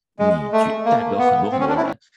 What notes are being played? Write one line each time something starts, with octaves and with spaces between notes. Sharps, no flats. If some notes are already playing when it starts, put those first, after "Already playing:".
G#3
A3
A#3
B3
C4
C#4
D4
E4